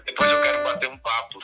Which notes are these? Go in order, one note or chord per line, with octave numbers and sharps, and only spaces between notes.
D4